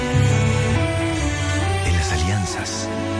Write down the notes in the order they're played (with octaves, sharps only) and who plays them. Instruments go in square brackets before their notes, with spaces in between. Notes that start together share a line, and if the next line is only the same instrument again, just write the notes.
[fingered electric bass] G#2 C#3